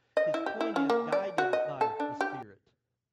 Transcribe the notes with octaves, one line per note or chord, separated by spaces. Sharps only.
D#5
E4
G4
E4
C#4
A#3
D5
F#4
D#5
A4
D4
G4